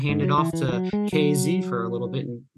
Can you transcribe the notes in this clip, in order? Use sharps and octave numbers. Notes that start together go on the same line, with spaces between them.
G#2
F#3
E3
E3
E3
F#3
G#3
F#3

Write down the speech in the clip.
hand it off to CaZ for a little bit and